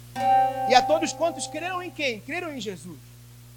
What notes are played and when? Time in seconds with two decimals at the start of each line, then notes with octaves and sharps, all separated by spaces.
0.16 C4 C#4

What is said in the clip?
E a todos quantos creram em quem? Creram em Jesus.